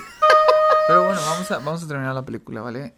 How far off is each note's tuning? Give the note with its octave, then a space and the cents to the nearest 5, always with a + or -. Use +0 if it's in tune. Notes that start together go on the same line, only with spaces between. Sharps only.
D#5 -5